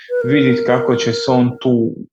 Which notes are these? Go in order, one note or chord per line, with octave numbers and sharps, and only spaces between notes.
B4
A#4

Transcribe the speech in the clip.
vidjeti kako će se on tu,